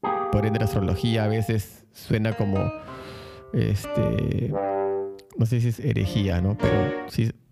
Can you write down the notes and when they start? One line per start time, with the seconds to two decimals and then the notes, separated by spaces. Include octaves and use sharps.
0.03 A#3 G4 G#4
2.31 A#3
2.55 D#4
2.88 C3
3.84 D4
4.52 G2
5.97 F3 D4
6.59 A#3 D4 F4 F#4 A#4 C#5